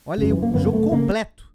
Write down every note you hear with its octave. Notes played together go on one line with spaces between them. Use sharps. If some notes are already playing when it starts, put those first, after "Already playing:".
F#2 C#3
E3
A#3
F#2 C#3 B3
A#3
A3
C#3 A#3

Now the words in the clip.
Olha aí, o jogo completo.